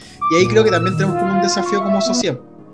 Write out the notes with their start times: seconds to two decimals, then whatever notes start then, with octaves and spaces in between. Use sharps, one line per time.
0.21 D6
0.40 A#2
0.64 E6
0.92 D#3
1.08 F4
1.66 C#6
1.80 E5
2.06 B3